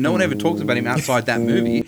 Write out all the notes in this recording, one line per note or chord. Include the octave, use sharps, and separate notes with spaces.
G#2
A#2